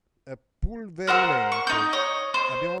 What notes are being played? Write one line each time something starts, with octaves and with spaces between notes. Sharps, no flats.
A#4 C5 F#5 E6
C#6
D#4 G6
C#5 D#5
C5